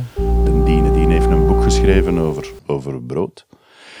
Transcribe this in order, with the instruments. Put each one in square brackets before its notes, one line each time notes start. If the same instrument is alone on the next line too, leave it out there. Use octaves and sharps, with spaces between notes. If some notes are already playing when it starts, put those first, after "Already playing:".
[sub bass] A#1 [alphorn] G4